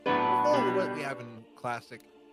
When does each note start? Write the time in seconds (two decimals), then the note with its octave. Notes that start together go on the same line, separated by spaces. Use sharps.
0.06 A2 F#3 B3 D4 B4
0.53 B2 G3 D4